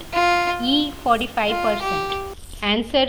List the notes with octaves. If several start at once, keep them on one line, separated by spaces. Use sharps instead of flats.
F4
F4
G4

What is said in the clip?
E 45%. Answer